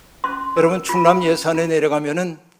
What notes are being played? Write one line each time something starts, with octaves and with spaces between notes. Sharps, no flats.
C#4 C6
A#4
F4 B5
C#4
F4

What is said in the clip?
여러분, 충남 예산에 내려가면은